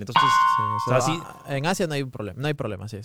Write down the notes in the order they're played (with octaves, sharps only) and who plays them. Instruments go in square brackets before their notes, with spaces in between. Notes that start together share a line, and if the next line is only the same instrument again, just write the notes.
[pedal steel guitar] A#5 C6 C#6 F#6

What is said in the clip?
Entonces, sí, o sea, sea, sí- en Asia no hay problema, no hay problema, sí,